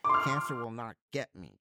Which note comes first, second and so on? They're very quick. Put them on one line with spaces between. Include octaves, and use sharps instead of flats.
D6 C6 F6